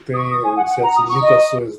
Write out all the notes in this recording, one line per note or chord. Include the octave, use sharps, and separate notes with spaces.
D#6
C#6
D#6
G#5
F#5
F#5
A#5
D#6
C#6
D#5